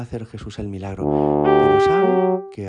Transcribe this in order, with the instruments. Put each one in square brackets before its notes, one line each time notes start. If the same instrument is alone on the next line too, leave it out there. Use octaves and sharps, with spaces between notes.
[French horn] D2
[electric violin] G4
[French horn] F#3